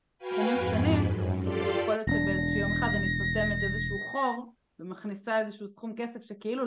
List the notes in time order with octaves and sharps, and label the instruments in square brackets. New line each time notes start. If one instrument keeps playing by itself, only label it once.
[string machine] F#4 B4 F5 G5 G#5 B5
F2 G#2
F#2
F4 G4 A4 D5 C6
[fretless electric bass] E1 D4 [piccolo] A#6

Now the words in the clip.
סכומים קטנים, אז יכול להיות שבאיזשהו יום אחד אני סותמת איזשהו חור ומכניסה איזשהו סכום כסף שכאילו